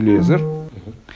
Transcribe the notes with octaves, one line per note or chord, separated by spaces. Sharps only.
D#4
F3
D#3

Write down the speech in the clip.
Лезер. А,